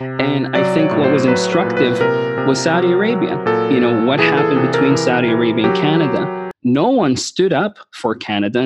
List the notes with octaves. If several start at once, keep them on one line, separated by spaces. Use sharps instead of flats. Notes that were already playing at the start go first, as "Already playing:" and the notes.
Already playing: C3
C3
F#3 D5
C#5
A2
C5
F#3 B4
B4
A#2
B4
C3 A#4
C3
F#3
F#3
A#2 A4
A#2
E3 G#4
A4
C3
A#4
E3
E3
F#3 G4
F#3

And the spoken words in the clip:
And I think what was instructive was Saudi Arabia. You know, what happened between Saudi Arabia and Canada? No one stood up for Canada.